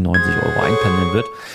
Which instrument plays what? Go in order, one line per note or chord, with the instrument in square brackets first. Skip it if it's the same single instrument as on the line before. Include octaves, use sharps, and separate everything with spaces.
[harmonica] F#4 G#4 C5 [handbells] G#6
[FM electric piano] A4 C#5 G6 [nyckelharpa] C#6